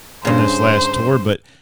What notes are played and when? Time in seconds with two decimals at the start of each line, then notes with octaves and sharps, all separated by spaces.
0.25 G2 C#3 C5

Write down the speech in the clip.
on this last tour, but